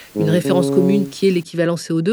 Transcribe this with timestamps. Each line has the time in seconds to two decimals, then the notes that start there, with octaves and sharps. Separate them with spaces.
0.15 G#2
0.45 C#3